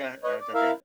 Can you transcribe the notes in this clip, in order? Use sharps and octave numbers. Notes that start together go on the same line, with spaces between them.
B4 C#5 D#5
D5
E4 A#4 E5 F5